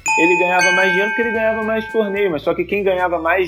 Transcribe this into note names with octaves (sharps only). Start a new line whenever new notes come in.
A5 D#7
G6 C#7 F#7